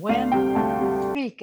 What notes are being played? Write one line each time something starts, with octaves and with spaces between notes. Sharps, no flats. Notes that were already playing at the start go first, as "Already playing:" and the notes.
D2 F5
C3 G3 G5
D2 A5
C3 G3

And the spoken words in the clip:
win speak